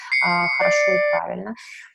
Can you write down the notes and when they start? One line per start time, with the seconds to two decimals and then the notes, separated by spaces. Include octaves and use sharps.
0.12 C7 C#7
0.60 D5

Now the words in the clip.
а, хорошо и правильно.